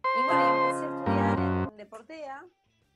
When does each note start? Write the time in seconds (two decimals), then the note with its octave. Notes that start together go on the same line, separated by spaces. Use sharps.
0.04 C5 C6
0.28 C#3 F3 D#5
1.06 G2 A#3
1.37 F#2